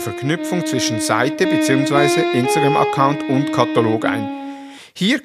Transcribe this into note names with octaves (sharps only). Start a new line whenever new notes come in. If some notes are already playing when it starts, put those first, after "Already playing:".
Already playing: F4
D#4
D#4
F4
G#4
D#4
C#4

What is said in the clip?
Verknüpfung zwischen Seite bzw. Instagram-Account und Katalog ein. Hier